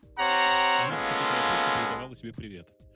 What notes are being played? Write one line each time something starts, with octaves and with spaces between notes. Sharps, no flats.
C4 G4 C#5 F#5 A#5
G#3 A#3 B3 C#4 F4 A4